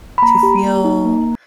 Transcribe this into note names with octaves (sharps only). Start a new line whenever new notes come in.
B5
A#3 A#5
G4
A#3
D#4
A#3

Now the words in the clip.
to feel